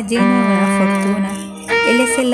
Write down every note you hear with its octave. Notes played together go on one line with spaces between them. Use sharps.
G3
A#4